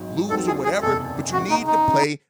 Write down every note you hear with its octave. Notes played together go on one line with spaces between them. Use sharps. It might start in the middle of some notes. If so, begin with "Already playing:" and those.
Already playing: G#1 G#2 F#3
D#2 D#3 F#3 C4 F#4 A4
G#4
G#4
F#1 E2 C3 A4
C#2 C3 D#3 F#4
D#4
D#4
C#3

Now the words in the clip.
lose or whatever, but you need to play